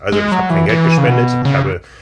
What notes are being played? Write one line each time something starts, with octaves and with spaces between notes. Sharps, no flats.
G#3
F#3
E3
E3
C#3
B2
C#3